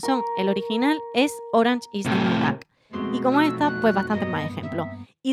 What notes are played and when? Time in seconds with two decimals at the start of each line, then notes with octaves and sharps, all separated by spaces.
0.03 A#4 C#6
2.05 A2 C3
2.93 F2 B2 G#3 A3 B3 C4 F#4 C6
3.32 F#3 D#4 E6
3.67 F#6
4.12 G2 A#3 B3 D#5
4.63 C4 E5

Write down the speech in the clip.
son, el original es Orange is the New Black. Y como esta, pues bastantes más ejemplos. Y